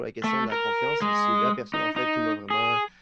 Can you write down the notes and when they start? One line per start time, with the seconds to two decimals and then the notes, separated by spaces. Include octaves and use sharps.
0.24 A3
0.52 A#4
1.02 G#3
1.74 D#4
1.96 D#4
2.50 G#4